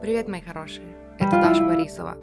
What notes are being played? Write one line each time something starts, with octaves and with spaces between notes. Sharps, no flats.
G3
F4
E4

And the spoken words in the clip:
Привет, мои хорошие! Это Даша Борисова.